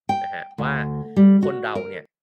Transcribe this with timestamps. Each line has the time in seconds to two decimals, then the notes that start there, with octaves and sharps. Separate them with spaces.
0.09 G5
0.58 D2
1.16 G3
1.43 F#4
1.75 A#4